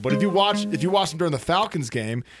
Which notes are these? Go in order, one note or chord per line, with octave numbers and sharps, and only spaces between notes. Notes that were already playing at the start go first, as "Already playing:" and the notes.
G#3 C5
G#3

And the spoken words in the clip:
But if you watch if you watch him during the Falcons game,